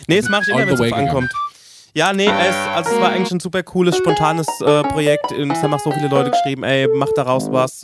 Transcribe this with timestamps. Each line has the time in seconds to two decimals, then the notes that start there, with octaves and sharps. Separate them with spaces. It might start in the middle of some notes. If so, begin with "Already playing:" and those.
0.25 F#6
0.40 G#6
0.56 B6
0.72 F6
0.94 F5
1.20 G6
1.34 D6
2.27 G2 C#5 F5 G5
2.86 G#3 A#3 F#4 A#4
3.92 F#4
4.09 G#4
4.48 A#5
4.67 A4
4.84 C#4
5.06 D5
5.24 B5
5.50 E3
5.63 G#4
5.91 G4
6.15 B3
6.33 F5
6.83 A4
7.32 G#1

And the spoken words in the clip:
Nee, das mache ich immer, wenn es ankommt. Ja, nee, es, also es war eigentlich ein super cooles, spontanes äh, Projekt. Und Es haben auch so viele Leute geschrieben, ey, mach daraus was.